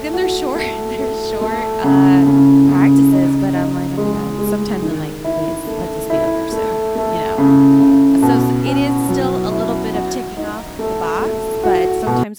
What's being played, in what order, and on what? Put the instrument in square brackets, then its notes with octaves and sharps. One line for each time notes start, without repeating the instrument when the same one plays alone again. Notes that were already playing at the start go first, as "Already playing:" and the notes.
Already playing: [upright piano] A3
F#4
A3
A3
A3
C#3
C#3
C#3
D#4
D#4
G#3
G#3
D#3
E4
A3
E4
A3
A3
C#3
C#3
B2
C#4
F#3
E4
F#4
D#4
A3
A3
F#4
B2